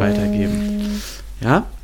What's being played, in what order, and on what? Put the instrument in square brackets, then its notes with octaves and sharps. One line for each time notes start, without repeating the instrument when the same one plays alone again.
[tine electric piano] G#3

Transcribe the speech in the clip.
weitergeben. Ja,